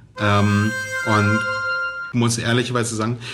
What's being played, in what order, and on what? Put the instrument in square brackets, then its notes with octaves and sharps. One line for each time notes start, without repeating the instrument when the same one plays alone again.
[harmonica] C5
[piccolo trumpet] F6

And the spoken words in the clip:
ähm, und muss ehrlicherweise sagen,